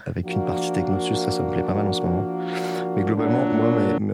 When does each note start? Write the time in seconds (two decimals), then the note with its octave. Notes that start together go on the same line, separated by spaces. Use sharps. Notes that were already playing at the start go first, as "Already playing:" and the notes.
0.24 F3 A#3 D4 F#4
3.15 A#2 F#3 D4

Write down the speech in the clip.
avec une partie techno dessus. Ça, ça me plaît pas mal en ce moment. Mais globalement, moi, mes, mes-